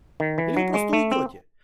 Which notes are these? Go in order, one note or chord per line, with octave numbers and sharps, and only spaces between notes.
D#3
E3
F#3
G#3
A3
C4